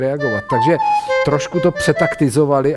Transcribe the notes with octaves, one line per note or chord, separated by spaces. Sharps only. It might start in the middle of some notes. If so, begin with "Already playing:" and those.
D5
C6
A5
A5
G#5
C5
C5
C5
D5
E5